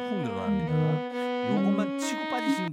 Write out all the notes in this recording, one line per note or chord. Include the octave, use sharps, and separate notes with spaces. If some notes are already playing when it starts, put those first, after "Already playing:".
Already playing: B3
A#3
G#3
G3
E3
D#3 B3
B3
G#3
G3 C#4
D#4
C#4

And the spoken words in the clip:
훅 늘어납니다. 요것만 치고 빠지시는